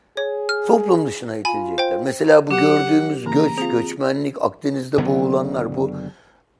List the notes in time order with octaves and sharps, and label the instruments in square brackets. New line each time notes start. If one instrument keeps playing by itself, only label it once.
[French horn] G#4 [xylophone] C#5
[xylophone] F6
[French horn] F4 [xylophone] G#5 B5
[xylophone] C5 G5
[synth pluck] F#3 [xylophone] G4 [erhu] F#5
[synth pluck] C#3 E3 A#3 [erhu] A#5
[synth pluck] C4 F4 [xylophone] G#4
[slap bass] F#1 D3 F#3 B3